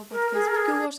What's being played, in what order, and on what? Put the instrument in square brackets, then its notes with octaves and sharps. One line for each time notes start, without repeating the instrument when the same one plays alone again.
[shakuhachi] A#4
G#4
A#4
G#4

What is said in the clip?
o podcast, porque eu gosto